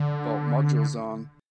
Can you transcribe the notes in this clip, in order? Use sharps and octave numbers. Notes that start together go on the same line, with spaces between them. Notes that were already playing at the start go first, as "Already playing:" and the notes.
Already playing: D3